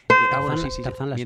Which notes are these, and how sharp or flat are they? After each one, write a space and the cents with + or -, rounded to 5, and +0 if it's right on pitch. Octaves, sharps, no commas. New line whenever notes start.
C5 -25